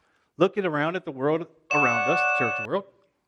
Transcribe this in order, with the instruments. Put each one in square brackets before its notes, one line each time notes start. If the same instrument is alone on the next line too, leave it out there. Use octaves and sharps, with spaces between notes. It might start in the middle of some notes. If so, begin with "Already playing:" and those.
[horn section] C#5 D5 F#5 [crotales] E7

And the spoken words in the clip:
Looking around at the world around us, the church world,